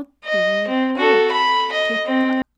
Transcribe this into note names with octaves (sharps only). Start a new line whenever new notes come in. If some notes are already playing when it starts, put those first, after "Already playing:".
D#5
C4
F#4 A4
B5
D#5
C4